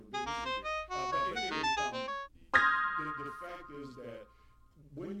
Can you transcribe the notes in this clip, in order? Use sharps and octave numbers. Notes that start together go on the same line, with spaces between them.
G#4
A#3
C5
D#5
F#4
C#5
F#5
D#3
A5
G#4
C4
C#5
C6 D#6 F6 G6 G#6 A#6